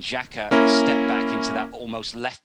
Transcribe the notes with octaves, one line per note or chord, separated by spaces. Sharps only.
A#3 C#4 E4 A#4